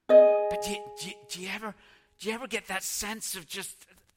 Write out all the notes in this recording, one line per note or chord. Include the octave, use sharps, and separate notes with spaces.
G#4 D#5